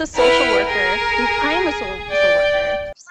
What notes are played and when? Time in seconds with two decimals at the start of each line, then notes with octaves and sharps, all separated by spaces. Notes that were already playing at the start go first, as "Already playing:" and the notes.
0.15 E4 B4 F#5 G5 F6
0.67 G#4 A#4
2.09 D5 G5